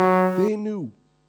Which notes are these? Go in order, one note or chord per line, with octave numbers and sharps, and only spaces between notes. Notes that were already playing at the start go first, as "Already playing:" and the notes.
Already playing: F#3